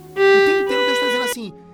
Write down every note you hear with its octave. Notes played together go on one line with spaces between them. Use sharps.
G4
B4